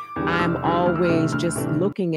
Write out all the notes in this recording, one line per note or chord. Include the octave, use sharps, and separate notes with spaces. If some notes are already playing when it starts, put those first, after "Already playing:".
Already playing: D6
E2 D3 G3
F6
F1 E6
E2 D3 G3
D2 F6
E6
C3 E3 A3 D4 F6
D2 F6
C3 E3 A3 D4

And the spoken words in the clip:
I'm always just looking